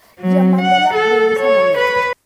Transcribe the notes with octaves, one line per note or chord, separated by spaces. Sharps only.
F#3
F#5
A4
C#5
B4